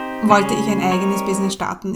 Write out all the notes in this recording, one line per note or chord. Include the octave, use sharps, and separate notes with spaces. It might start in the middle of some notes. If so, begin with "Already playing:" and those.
Already playing: C4 D#4 G4 C5
C#3 G3 C#4 G#4 C#5
G3 C4 D#4 A#4 C#5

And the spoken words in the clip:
wollte ich ein eigenes Business starten.